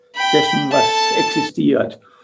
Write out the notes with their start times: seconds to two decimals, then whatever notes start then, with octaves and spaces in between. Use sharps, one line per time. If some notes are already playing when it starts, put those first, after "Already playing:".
0.15 G5 B5
0.71 A4 A5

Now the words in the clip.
dessen, was existiert.